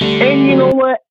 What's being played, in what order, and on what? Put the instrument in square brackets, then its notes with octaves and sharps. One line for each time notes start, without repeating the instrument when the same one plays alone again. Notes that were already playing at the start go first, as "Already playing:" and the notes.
[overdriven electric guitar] D3 [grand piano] G3 A3
[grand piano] F#3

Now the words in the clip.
And you know what?